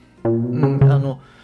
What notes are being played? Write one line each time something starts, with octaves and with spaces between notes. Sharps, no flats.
A#2
B2
C#3
C#3